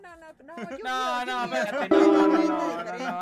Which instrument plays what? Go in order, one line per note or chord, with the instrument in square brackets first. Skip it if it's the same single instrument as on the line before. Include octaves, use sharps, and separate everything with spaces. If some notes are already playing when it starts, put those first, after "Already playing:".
[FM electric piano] D#4 G4 D5 [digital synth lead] E4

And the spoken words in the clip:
no, no, no, no, No, no, espérate, no, no, no, completamente no, no, no.